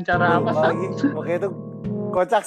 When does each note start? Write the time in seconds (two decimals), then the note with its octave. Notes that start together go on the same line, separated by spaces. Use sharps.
0.13 A#2 D#3 G#3 A3 A#4 C5
0.65 G3 A#4 C#5
1.84 B2 F#3 G#3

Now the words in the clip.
cara gue apa lagi. Makanya itu kocak